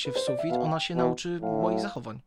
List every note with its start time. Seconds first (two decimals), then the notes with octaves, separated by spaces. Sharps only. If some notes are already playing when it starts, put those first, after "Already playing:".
0.05 B4
0.15 C5
0.27 D5
0.39 E5
0.50 B2 F5
0.65 G5
0.96 B2
1.42 A2 F5
1.58 E5
1.73 F5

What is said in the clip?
się w sufit, ona się nauczy moich zachowań.